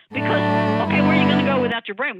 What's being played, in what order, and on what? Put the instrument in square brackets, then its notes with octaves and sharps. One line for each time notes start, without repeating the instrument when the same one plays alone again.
[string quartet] A2 F#3 A3 D4
G2 D3 G3 B3 E4